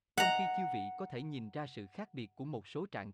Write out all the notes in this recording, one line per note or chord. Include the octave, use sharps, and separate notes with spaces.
F#5 A#5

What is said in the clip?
trong khi chư vị có thể nhìn ra sự khác biệt của một số trạng